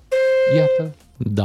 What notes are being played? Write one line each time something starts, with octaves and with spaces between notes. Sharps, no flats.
C5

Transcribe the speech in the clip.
iată, da.